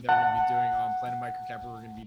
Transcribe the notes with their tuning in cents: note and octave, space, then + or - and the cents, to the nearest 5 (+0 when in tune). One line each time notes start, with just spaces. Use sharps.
F#5 +0 A5 +25